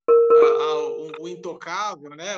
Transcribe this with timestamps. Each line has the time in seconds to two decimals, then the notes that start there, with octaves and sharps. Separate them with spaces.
0.08 A#4
0.30 A#4
0.42 G#4